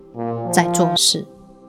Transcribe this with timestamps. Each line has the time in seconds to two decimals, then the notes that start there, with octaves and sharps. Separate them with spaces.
0.16 A#2
0.47 F3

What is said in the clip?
在做事。